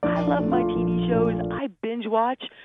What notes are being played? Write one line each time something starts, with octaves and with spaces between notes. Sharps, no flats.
A#1 D4 D5
D4 D5
A#2 A3 D4
F4 F5
A#1
A#2 A3 D4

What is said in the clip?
I love my TV shows. I binge watch,